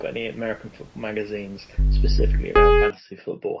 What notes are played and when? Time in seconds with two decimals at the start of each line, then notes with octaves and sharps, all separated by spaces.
1.78 G1
2.55 E1 G#4